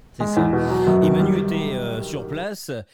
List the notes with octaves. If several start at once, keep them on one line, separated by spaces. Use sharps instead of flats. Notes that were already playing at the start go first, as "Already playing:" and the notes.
G#3
E2
B2
F#3
F#2
D#3
G3